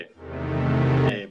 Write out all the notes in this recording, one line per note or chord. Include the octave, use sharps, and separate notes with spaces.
E2 C3 D#3 A3